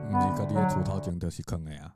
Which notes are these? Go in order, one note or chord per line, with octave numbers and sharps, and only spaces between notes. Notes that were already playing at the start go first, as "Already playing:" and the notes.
Already playing: D3 A3 F#4
D2 B3
A3
F#3 F#4
D3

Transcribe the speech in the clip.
不是，你的出套金都是坑的呀。